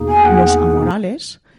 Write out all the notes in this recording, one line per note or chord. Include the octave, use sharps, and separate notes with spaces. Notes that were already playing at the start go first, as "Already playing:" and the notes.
Already playing: E2 B2 A#3 D#4 G#4
G#5
F#5